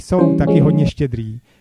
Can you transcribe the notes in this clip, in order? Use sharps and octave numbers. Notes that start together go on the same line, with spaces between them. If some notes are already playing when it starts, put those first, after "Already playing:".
E3 G3 C#4 C5
F3 G#3 C#4